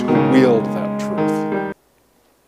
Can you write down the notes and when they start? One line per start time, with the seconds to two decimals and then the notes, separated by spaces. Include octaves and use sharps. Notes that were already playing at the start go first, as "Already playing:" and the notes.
Already playing: B2 G#3
0.08 D#3
0.15 C#3
1.18 D#3
1.52 G3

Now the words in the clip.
who wield that truth.